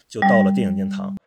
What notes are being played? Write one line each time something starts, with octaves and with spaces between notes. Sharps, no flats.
G3